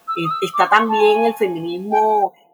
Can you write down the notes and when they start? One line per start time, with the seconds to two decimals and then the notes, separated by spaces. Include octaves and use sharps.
0.08 E6
0.25 D#6
0.31 E6
0.54 D6
0.70 C6
0.77 C#6
0.89 A5
0.99 G#5
1.91 G5